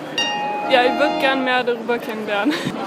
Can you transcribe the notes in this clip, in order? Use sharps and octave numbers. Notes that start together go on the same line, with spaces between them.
G#5 A#5
F2 D#4 F5